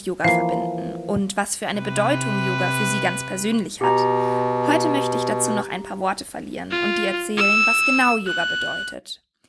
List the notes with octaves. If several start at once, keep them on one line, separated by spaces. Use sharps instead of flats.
E3 F3 A#3 F5 C7
C3 B4
B2 G4 A#5
F4
E6
F#6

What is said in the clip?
Yoga verbinden und was für eine Bedeutung Yoga für sie ganz persönlich hat. Heute möchte ich dazu noch ein paar Worte verlieren und dir erzählen, was genau Yoga bedeutet.